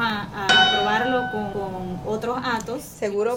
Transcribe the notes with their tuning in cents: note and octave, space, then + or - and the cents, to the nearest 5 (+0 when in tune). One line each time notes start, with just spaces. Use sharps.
F#5 +25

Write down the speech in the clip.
a, a probarlo con, con, otros atos. Seguro,